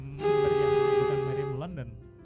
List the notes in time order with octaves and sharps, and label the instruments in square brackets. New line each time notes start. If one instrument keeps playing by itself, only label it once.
[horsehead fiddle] G4 G#4